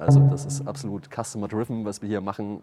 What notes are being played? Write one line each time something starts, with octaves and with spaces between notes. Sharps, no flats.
C#3